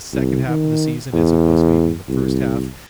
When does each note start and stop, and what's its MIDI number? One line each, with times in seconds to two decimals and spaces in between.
0.13 0.40 36
0.48 0.96 51
1.13 1.92 40
2.09 2.69 36